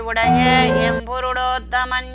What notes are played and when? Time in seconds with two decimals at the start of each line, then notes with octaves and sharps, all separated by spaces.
0.23 E2 F#5
0.45 B4
0.57 A3
0.68 C5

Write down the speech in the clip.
உடைய எம்புருடோத்தமன்